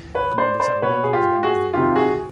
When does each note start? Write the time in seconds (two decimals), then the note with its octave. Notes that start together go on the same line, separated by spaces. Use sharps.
0.15 B4 C#5
0.38 C5 D5
0.60 C5 D5
0.82 B2 B4 C#5
1.04 G#4
1.13 F4 G4
1.43 F#4 G#4
1.73 C3 D#3 F4 G4
1.96 F#4 G#4